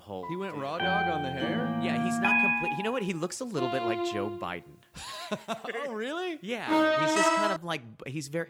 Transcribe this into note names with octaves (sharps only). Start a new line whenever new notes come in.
B5
F2 F#5 G5
A2 E3 A#3 F#7
G#5 B5
F4
D#4
E4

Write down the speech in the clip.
whole. he went deal. raw dog on the hair. Yeah, he's not complete. You know what? He looks a little bit like Joe Biden. oh, really? Yeah, he's just kind of like he's very.